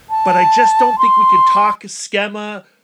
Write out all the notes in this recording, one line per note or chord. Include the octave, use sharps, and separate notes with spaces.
A5
C6